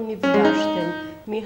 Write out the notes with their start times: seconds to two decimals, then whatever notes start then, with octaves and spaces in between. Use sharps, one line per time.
0.23 C#4
0.34 G#3
0.45 D#4